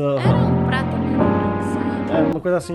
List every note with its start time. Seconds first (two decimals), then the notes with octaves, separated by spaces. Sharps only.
0.24 F1 F2 C3 F3 A#3 C#4
0.72 C4 D#4
1.18 G2 F3 G#3 A#3 C#4
1.65 C4 D#4
2.13 D#3 A#3 C#4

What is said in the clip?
Era um prata meio esbranquiçado. Era uma coisa assim.